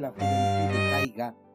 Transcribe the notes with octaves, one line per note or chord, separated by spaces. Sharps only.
G2 G3 F5
D#5